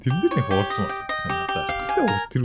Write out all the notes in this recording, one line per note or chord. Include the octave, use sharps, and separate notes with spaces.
G4
C#5
G4
D#5
G5
D#5
G4
G4
F5
G#5
A#4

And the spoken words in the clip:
тэрэн дээр нэг хуулж байх юм надад байхгүй л дээ. Уус тэр